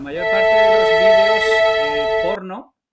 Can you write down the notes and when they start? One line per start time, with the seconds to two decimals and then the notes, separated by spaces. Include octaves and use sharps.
0.18 A4 E5